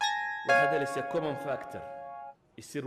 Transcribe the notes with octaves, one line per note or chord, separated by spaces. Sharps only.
G#5 A5 G#6 A#6
C#5 F5 G#5